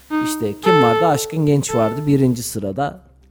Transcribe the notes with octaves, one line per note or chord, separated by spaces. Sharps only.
D#4
A4
A4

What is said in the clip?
işte kim vardı? Aşkın Genç vardı birinci sırada